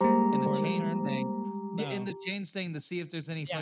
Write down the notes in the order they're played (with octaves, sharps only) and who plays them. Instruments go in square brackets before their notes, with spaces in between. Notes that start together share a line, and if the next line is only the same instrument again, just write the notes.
[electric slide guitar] G3 G#3 [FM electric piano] A#3 C5 [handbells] G4 A#5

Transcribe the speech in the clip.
in the Corner change turn? thing, yeah, in the change thing to see if there's any Yeah.